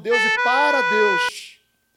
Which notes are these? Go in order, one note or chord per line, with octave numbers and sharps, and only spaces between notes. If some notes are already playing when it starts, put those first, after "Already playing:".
A4
B4